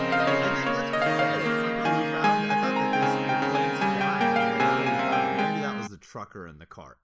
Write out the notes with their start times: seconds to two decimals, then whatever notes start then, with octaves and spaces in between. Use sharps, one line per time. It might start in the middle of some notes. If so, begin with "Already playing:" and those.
Already playing: C#3 F3 C4 A#4 C5 D#5
0.12 F5
0.20 D#5
0.27 C#3 C#5
0.67 A#3 C#5
0.93 D#5
1.02 F5
1.06 D#3 D#5
1.19 F5
1.46 A#3
1.85 D#3 G#5
2.24 G#3 G#5
2.50 G#5
2.63 C4
2.76 A#5
2.93 G5
3.02 C#3 G#5
3.29 G5
3.42 C#3
3.55 G#5
3.81 G3 G#5
4.01 G5
4.21 A#3 G5
4.36 F5
4.40 G5
4.60 C3 G#5
4.86 G#5
4.99 C3
5.12 G5
5.38 G#3 G5